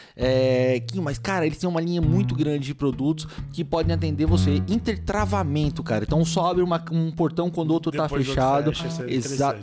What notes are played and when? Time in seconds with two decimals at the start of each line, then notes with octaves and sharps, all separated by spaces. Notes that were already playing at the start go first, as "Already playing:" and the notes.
0.22 A#2
2.03 B2
2.92 D#3
3.38 C#3
3.83 F#2
4.27 F#2
4.73 E2
5.19 F#2
5.63 E3
6.08 E3
6.54 E3
8.34 D#3
8.72 D#3
8.79 E3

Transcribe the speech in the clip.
É, que mais? Cara, eles têm uma linha muito grande de produtos que podem atender você. Intertravamento, cara. Então só abre uma- um portão quando o outro tá Depois outro fechado. fecha, isso é Exa-.